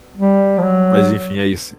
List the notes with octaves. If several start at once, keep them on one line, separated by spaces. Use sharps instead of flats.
G3
F3
F#3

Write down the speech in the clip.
Mas enfim, é isso.